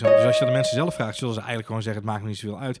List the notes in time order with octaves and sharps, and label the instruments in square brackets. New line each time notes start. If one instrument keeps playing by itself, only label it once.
[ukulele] C#5 D#5